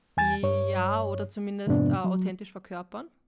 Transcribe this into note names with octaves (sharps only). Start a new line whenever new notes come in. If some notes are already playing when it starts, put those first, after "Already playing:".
E2 G#5 A6
G2 C#5
F2 G#2 C3 F3 B3 D4
F#3